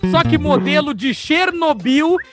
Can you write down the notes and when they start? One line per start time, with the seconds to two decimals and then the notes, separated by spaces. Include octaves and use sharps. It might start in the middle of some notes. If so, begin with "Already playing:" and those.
0.03 F#3
0.14 C#3
0.25 A#2
0.35 F2
0.46 F#3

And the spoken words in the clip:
Só que modelo de Chernobyl,